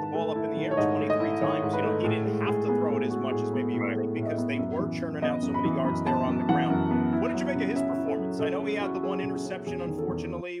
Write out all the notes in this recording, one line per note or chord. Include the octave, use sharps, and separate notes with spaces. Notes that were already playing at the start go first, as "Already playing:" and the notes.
Already playing: G#2 D#3 E4 B4 A5
A3
E4
D#3
C#5
G#2 D#5
A3
D#5
E4
D#3 C#5
G#2
B4
A3
A2 G#4
G#3
A2 G#4
B3 G#4
A2 A4
G#3 F#4
A2 G#4
B3
A2
G#3 A4
A2
E5
D#5
B3
F#2 E5
E3
F#2
B3 D#5
F#2
B5
E3
F#2 B5
B3 A5
F#2
E3 F#5
F#2
B3
E4
F#3
C#3
C#4 E5
E4
A4
F#3
C#3 A4
C#4 G#4
E4 F#4
F#3 G#4
C#3
G#4
C#4
E2 G#4
D#3
A4
E2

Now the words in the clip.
the ball up in the air 23 times. You know, he didn't have to throw it as much as maybe you right. would think because they were churning out so many yards there on the ground. What did you make of his performance? I know he had the one interception, unfortunately,